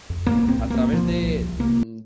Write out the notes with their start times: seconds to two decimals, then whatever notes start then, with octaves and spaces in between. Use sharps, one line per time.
0.10 F2
0.26 A#2 A#3
0.43 C2
0.48 C4
0.59 C2
0.70 A#3
0.76 A#2
0.93 A#2 F3
1.09 C2
1.26 C2
1.43 C2
1.59 C3 A#3